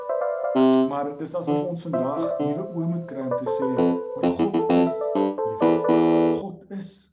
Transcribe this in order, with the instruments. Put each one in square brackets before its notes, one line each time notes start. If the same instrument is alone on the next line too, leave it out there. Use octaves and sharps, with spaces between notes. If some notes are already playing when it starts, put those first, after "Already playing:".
Already playing: [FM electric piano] B4 D5
C5 E5
D5 F5
D5 F5
[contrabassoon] C3
D3
[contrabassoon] F3 [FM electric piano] C5 E5
[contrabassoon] E3 [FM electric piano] E5
[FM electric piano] D5
C5 E5
[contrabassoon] D3
[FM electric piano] C5
B4 D5
A4 C5
B4
[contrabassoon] F2 [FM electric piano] B4
[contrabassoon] F2
E2
E2
[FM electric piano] A4
[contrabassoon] F2 [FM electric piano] B4
[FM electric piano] E5
D5
[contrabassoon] G2 [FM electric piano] A4 C5
[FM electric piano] A4 C5
[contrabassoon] E2 [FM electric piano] B4 D5
[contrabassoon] E2 [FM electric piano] B4 D5